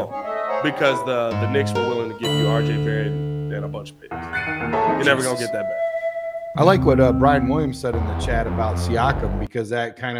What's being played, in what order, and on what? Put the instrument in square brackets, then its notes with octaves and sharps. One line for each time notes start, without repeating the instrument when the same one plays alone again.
[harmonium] G#2 C#4 G#4 C#5
A3 D#5 E5
G#4 C5 C#5 F#5 A#5
G3
A3 E4 B4
[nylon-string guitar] G#2
A#4
[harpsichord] D2 B5
[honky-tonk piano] E2
F#6 A6 C7 C#7 D#7
D#3
E2 A#2 A#3
G#4 A4 C#5 E5 G#5 A#5
E3 C4 D#4
[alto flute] E5
[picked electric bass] C#3 E3
[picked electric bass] A#1 D#2 C3 [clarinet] C4
[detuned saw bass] E2
F#1
F2
C#2
G1